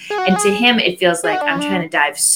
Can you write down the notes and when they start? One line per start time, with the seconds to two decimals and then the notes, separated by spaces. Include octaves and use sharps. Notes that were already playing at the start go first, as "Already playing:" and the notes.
0.10 G#4
0.18 F#4
0.30 F#4
0.36 G#4
1.24 G#4
1.33 F#4
1.41 D4
1.50 C#4
1.59 D4